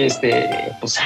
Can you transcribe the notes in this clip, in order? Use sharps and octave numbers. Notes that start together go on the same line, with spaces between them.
E5
F5
G5